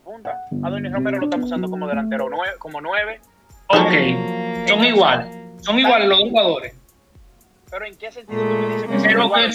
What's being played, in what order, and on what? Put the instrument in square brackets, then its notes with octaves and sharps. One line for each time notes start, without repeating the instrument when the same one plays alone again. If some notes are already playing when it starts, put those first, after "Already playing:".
[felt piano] F#5
G1
C3
D4
B3
F#3
A3
B4
[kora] F3 F#3 [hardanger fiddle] A#3 [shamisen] D#4 G#4 A4
[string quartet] A#2 G#3 A3
C3 G3 G#3 A#3 C#4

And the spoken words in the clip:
punta. A Donny Romero lo estamos usando como delantero nueve, como nueve. Ok, son iguales. Son iguales los dos jugadores. Pero ¿en qué sentido tú me dices que son Pero que iguales?